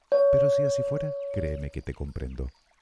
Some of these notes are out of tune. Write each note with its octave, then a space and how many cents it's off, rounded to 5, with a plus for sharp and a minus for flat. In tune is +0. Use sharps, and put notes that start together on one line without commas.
C#5 +20